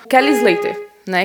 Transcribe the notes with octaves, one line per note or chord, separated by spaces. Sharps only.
G#4